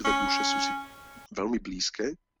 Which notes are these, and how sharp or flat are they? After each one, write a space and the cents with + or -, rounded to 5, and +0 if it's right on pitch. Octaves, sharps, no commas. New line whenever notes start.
C#4 +0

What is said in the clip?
dve duše sú si veľmi blízke